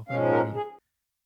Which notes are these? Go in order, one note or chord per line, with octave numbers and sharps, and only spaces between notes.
G#2 F3 G#3 C#4 F5
A#4
G#4